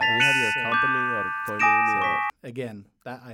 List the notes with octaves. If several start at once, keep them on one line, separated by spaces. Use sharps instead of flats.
A5 A6 B6 F7
F#6 C#7 D#7 E7 F#7
D6 G6
G#5 D6 D#6 A#6 D7 E7
C#6 B6